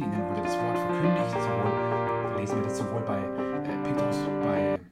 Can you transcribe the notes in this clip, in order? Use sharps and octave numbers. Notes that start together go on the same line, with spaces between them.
F3
D4 F4
F3
D4 F4
F3
D4 F4
F3
D4 F4
A#2
A#3 G4
A#2
A#3 G4
A#2
A#3 G4
A#2
A#3 G4
G3
C4 G4
G3
C4 G4
G3
C4 G4
G3
C4 G4
D3
G3 D4
D3
G3 D4
D3
G3 D4
D3
G3 D4